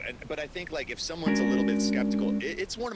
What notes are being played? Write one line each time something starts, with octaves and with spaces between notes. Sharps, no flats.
G#3 C#4 D4 F#4 A#4